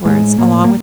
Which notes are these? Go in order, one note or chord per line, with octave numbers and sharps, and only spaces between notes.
A2 G#3
A2 A#3
A#3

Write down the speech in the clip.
words, along with